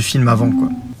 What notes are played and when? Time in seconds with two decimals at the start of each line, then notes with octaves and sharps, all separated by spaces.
0.28 F#3
0.40 C4
0.53 C4
0.65 B3